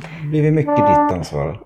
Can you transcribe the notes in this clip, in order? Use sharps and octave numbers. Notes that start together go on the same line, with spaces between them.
D4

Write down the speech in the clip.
Blir det mycket ditt ansvar?